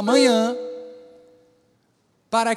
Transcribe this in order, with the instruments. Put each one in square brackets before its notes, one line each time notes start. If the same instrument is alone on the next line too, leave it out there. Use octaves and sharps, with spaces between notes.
[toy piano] D#4 B4